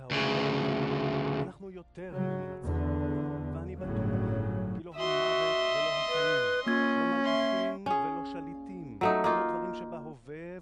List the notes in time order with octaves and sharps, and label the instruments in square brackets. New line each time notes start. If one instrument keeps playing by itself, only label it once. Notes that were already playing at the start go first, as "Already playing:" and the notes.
[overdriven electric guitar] D2 C#3
[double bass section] C#3 F#3
E2 D3
G1 A2 C#3 F#3
[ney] F#4 [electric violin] D#5 C6 [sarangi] E5
[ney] B4
[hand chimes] A#3 G#6 [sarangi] C#4 [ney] F4
[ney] E5 [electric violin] C6
[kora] C#4 G#4
F#3 A3 D#4
A#3 D#4 F4